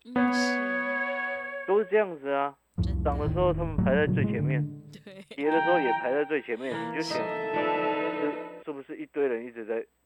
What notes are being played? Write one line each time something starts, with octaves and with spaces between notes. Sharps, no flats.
B3 C#5
C2 F2 A2 F3
E1 A2 D#3
A2 F#3 G3 A3
A#2 C#3 F#3 G3
A2 G#3
D3
G5 A#5
E3 A#3
D#4 A4 D#5 E5
F3 D4 D#4 B4 D5